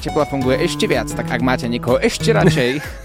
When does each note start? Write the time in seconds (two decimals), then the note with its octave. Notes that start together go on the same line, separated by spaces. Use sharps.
0.08 F#5
0.41 D3
1.10 E3
2.20 D#3